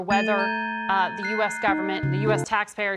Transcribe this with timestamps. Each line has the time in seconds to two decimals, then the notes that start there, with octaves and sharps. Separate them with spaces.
0.10 A3 A6 D#7 G7
0.38 A#5 G6 G#6
1.23 F#6 C7
1.68 D#4
2.03 C#3
2.27 F4 A4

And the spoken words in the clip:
whether uh, the U.S. government and the U.S. taxpayer